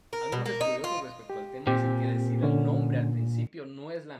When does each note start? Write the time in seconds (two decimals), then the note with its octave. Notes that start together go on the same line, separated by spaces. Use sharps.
0.13 A#4
0.32 B2
0.46 A#3
0.61 D#4
0.84 F4
1.30 G4
1.67 A#2 C4 G4
2.43 D3 C#4